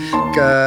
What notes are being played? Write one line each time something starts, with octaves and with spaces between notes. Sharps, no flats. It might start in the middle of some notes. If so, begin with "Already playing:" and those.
Already playing: D#3
D#2 A5 C6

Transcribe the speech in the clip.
que